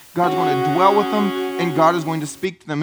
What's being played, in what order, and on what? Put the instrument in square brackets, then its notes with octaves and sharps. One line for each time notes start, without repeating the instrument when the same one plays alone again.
[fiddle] C#4 G#4 [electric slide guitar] F#4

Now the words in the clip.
God's going to dwell with them. And God is going to speak to them.